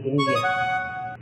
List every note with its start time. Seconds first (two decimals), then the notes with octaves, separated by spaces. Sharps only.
0.19 C#6
0.27 C#5
0.35 D#6
0.44 F#5